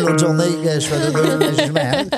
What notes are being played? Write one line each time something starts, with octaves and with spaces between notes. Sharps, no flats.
D#3
D#3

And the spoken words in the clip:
L'autre journée, je fais dodo avec ma jument.